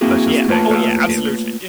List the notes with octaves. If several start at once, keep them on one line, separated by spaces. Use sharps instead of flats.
A#3 C4 E4 F#4 G#4
A3 A#3 F4 B4 C#5 A5